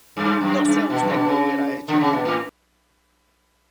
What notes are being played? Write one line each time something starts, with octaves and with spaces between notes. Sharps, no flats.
G2
F#2
G2
B2
F#2
C#3
B2
C#3
D3
C#3
B2
A2